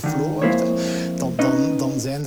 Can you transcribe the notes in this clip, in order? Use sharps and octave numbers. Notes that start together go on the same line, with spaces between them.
D3 D#3
F2 G#3 A#3 E4 C5 C#5
C#4 D#4 B4 D#5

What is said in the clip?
flow hebt, dan, dan, dan zijn